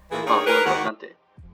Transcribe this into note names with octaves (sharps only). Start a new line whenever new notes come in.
A#2 E3 A3 E4 F4 G#4
D4 D#4 G4 G#4 A#4 C#5
G#4 A#4 B4
D#2 F#4 F#5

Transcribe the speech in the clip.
あ、ごめんごめん、なんて？